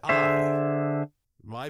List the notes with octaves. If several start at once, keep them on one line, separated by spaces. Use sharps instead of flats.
D3 G#4 C5 E5